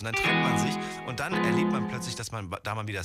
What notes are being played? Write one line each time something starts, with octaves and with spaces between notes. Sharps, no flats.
G4
E3 G#3 B3 F#4 G#4
F3 G#3 B3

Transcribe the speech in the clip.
Und dann trennt man sich und dann erlebt man plötzlich, dass man, da man wieder